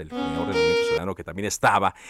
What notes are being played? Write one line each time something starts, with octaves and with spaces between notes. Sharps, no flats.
B3 C#4
A#4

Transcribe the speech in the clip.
el coordinador de Movimiento Ciudadano, que también estaba